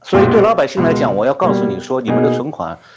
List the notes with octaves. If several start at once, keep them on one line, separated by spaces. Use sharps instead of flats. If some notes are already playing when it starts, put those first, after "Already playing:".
B1 A#2 G#3 B3 G4
C#2 B2 G#3
B2 G3 A#3
B2 A#3 D#4 G#4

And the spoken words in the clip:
所以对老百姓来讲，我要告诉你说，你们的存款